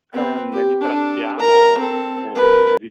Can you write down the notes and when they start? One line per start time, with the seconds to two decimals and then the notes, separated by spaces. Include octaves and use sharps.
0.13 B3 C4
0.53 G4
0.81 D4 A4
1.39 A#4 A#5
1.78 C4 A4
2.35 A#4 B4